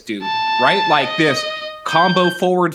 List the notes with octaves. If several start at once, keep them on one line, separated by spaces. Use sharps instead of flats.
A5
D#5
G6